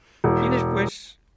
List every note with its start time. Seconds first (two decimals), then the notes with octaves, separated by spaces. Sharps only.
0.24 E1